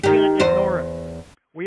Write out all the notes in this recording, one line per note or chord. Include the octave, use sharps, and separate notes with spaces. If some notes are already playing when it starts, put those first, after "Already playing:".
D#3 G4
E2 C5 D#5